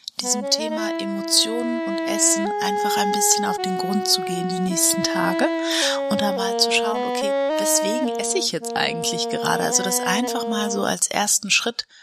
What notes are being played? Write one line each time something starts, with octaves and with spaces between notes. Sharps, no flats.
B3
C#4
D#4
D#4
E4
G#4
F#4
E4
C#4
A#3
B3
C#4
D#4
A#3
A#3
B3
B3
A#3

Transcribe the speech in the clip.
diesem Thema Emotionen und Essen einfach ein bisschen auf den Grund zu gehen die nächsten Tage und da mal zu schauen, okay, weswegen esse ich jetzt eigentlich gerade? Also das einfach mal so als ersten Schritt